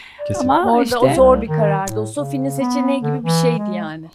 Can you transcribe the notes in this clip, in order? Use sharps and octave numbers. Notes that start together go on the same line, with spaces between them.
D5
A#3
C3
C2
D#3
A2
C#3
B3
D3
E3
G#3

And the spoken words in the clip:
Kesin. Ama Orada işte o zor bir karardı. O Sofi'nin seçeneği gibi bir şeydi yani.